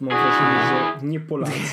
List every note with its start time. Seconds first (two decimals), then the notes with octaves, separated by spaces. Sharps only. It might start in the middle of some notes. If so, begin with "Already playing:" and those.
0.12 D4 E4 F#4 G#4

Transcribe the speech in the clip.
Mam wrażenie, Aha. że nie Polacy,